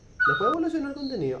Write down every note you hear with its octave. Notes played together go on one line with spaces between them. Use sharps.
F#6
D#6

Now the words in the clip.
Después evolucionó el contenido.